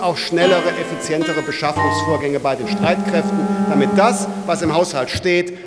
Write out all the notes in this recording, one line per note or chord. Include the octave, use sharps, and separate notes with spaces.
E2 A3 C4 G7
D#4
G2 D#3 A5 C6 A#6
G3 G#3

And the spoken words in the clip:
auch schnellere, effizientere Beschaffungsvorgänge bei den Streitkräften, damit das, was im Haushalt steht,